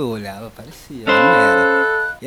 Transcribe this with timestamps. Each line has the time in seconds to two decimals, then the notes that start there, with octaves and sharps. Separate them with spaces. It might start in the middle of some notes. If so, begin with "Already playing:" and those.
1.07 C#4 A4 C5 D#5 F5 B5 F#6